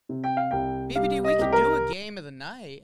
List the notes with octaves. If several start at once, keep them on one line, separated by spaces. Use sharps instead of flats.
C3
G5
F5
C2 G5
G3 F5
D#5
C2 G4
A#4